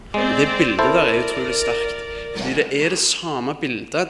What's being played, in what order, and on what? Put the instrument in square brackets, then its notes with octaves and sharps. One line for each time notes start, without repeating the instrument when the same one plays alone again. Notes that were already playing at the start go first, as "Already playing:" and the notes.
[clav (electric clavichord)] G#3 [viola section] C4 C5 D5
[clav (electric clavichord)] E4 A4 C5 [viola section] A#4 D5